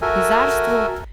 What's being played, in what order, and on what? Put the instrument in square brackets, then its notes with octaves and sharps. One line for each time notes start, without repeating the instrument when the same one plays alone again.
[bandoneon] F#4 A4 A#4 E5 G#5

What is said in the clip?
mizarstvu